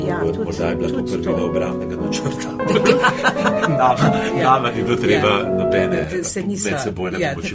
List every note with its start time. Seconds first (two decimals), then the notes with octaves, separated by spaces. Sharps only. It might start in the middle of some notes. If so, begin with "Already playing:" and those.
Already playing: F#2 D3 G3 D#5
0.58 C#3 F#3 B3
1.27 C#3 F#3 B3 C#5
1.97 D#3 G#3 B3 D#4
2.59 C5
2.66 D#3 G#3 B3 D#4 B4
2.83 B4
3.01 C5
3.18 C#5
3.36 G#2 F3 A3 C#4 D5
3.53 D#5
3.70 E5
3.88 D#5
4.05 G#2 F3 A3 C#4 F5
4.74 C#3 F#3 A#3
5.43 C#3 F#3 A#3 E5
5.61 E5
5.78 D#5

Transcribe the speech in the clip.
Ja, Ja, tudi- morda je bila to prvina obramnega načrta. nama, Ja. nama ni bilo treba Ja. nobene Da se niso- medsebojne ja, pomoči.